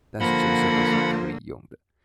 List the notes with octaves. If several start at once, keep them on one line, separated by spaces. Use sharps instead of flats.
D3 F3 A#3 F#5 B5